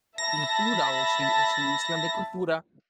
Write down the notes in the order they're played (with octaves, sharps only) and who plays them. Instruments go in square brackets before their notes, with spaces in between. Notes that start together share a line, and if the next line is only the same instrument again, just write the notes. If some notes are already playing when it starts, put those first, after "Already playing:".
[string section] E5 A5 B5 [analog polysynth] A#6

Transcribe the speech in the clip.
cultura o su, su visión de cultura